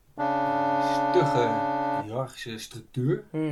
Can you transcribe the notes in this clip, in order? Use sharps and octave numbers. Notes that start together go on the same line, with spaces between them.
C#3 D4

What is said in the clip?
eh, stugge hiërarchische structuur Hmm.